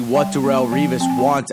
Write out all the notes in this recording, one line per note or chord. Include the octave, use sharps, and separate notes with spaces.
G3 G5
A#3 G#5
F3 G#5
C4 G5
G#5
G5